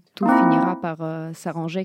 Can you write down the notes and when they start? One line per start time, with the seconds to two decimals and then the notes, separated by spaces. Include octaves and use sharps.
0.23 A#3
0.26 D#4
0.29 C4
0.32 E4